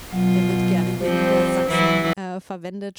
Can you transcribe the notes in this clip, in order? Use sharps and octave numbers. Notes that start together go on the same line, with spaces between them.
B2 F#3 F4
F3 G3 C4 C5
E3 F#3 E4